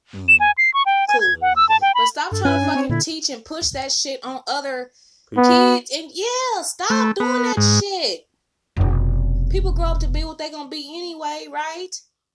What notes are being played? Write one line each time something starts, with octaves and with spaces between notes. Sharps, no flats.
E7
G#5
C7
C#6
G5
G#5
G#6
F#5
E6
A5
G5
B5
G2 A4
C#4 B4 G#5
D4
C4 C#5
A#2 D3 E4
B3
A3
B3
G#2
F1 B2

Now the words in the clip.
mm, Cool. yeah, but But stop trying to fucking teach and push that shit on other people. kids. And yeah, stop doing that shit. People grow up to be what they're gonna be anyway, right?